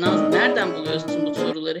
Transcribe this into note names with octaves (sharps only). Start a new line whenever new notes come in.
D#3 G#3 A3 C4 D4 D#4
B3 D#4 E4 G#4 C#5 D5
C#4 E4
D#3 E3
D4
D3 F3 A#3 B3 G#4 C5